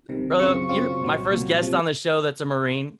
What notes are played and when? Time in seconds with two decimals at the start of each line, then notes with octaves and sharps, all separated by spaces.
0.09 C2 C3 D#3
0.39 F#2 C#3 F#3 C4 F4 C#6
0.69 F#2 C#3 F#3 C4 F4
1.00 C2 A#2 F#3
1.32 C2 A#2 F#3
1.63 C3 F3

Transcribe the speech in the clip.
brother, you're my first guest on the show that's a Marine.